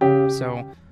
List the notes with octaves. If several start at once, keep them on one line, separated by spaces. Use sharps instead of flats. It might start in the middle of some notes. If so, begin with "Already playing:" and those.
C#3 G4